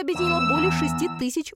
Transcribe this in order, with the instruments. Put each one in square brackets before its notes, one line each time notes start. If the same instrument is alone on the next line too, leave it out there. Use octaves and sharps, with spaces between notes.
[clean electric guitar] E2 [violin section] E6
[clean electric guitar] E2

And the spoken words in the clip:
объединило более 6 тысяч